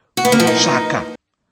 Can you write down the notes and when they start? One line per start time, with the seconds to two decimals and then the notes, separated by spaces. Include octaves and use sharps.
0.17 F#4
0.25 B3
0.32 A#3
0.40 F3
0.47 D#4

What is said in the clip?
Kutsvaka